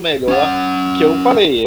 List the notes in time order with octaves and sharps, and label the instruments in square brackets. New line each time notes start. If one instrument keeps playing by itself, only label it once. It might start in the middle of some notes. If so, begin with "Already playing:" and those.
[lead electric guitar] C#4 F#5